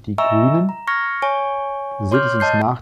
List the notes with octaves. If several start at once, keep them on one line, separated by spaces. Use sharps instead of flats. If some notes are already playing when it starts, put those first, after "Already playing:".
D#5 E5 G#5 A#5 C#6 E6
A#5
C#6 F6 G#6 A#6 C#7
C#5 G#5 C#6
C#5 C6 D6 F6 G6
D#5 A5 G6 C7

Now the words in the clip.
Die Grünen seht es uns nach,